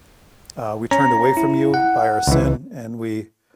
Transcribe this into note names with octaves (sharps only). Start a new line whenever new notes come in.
C#4 A#5
E4
F#5
C#2 E3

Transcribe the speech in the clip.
Uh, we turned away from you by our sin, and we